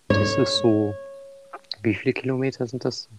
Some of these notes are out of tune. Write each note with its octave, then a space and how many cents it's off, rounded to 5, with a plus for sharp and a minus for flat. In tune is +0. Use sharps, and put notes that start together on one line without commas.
C#5 -15